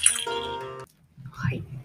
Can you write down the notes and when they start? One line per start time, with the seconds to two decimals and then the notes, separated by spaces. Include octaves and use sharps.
0.09 A#3
0.27 C3 F4 A#4
0.44 F3
0.61 C3